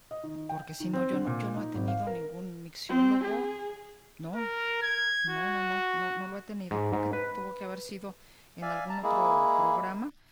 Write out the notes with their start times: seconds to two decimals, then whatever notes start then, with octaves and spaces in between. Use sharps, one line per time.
0.11 D#5
0.23 D#3
0.49 G5
0.80 D#3
0.93 C4
1.12 D3
1.27 A#2
1.57 D#4
1.75 G#1
1.88 F5
2.07 A#4
2.89 C4
3.24 G#4
4.35 A#4
4.82 G#6
5.29 F#4
6.71 G#2
6.93 G#2
7.13 B4
8.62 D5 E5 F5 G#5
8.89 A5 A#5
9.03 G#3 A#3 E4 G#4